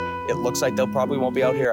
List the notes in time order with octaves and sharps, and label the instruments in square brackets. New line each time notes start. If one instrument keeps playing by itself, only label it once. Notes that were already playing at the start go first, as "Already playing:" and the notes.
Already playing: [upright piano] F2 [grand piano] B4
[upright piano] C#3 F3
G#2
F#3 B3
[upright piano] C#3 [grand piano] A4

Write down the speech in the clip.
it looks like they'll probably won't be out here.